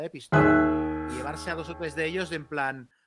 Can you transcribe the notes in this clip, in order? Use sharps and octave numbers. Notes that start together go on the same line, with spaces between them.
D#2 D#3 G#4 E5 E6 F#6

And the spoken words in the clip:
de pistola y llevarse a dos o tres de ellos de en plan,